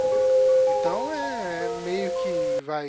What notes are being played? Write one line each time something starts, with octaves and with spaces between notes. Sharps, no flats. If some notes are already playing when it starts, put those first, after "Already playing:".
Already playing: C5 G#5
G#4
C5
G#4
G#5
A#5
A#5
F5
F5
A#4
F5
C5
C6
C5